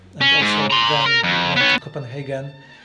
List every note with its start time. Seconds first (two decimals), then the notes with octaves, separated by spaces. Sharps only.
0.21 C#4
0.41 G#2
0.70 A#5 C6
1.06 A#4
1.24 F2
1.57 B3 C#5